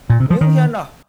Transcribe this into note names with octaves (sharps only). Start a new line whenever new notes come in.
A#2
C3
F3
D#3